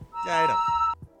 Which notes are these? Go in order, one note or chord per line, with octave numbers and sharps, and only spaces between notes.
A#5 E6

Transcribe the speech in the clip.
Ya eran.